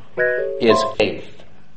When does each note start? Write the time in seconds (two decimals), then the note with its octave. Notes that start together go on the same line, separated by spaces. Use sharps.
0.17 F#4 B4 D#5 F#6 G#6 A#6
0.38 G4 A4 C#5
0.67 C5 C#5 E5 F5 B5 C6